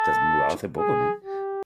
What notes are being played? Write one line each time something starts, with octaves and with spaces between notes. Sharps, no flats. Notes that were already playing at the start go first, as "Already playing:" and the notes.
Already playing: A4
G#4
G4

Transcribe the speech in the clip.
te has mudado hace poco, ¿no?